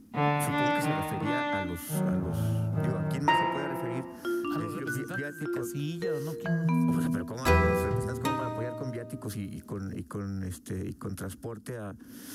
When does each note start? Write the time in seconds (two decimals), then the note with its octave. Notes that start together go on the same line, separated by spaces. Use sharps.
0.14 D3
0.50 D4
0.85 D#3
1.23 D4
1.89 D#3 F#3
2.21 E2 A2
2.72 F#2 D#3
3.28 F3 E4 A#5
4.25 F4
4.45 D4
4.87 F#6
5.14 G6
5.46 F4
6.02 A#4
6.46 E3
6.69 B3
7.45 E2 F#3 E4 G4 B4
7.91 A#2
8.25 D#4